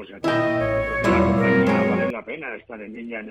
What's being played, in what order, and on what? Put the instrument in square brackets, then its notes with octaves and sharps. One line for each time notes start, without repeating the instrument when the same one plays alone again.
[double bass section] A#2 D#3 [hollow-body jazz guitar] E4 G5 [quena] D#5
[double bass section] A1 [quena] C#5
[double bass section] E2 B2 F#3 [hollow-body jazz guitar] G3 E4 F4
[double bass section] G2 F#3 C4 [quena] A#4
[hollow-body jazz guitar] G#3 A#4 [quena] C#5